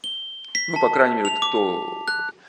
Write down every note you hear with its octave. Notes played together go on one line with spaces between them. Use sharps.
G7
B6
A5
F7
D6
F#6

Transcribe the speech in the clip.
Ну, по крайней мере, кто,